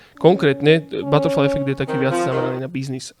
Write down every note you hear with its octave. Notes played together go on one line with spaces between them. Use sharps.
C#4
C#4
D#3 C4
F3
D#3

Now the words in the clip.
Konkrétne eh, Butterfly Effect je taký viac zameraný na biznis.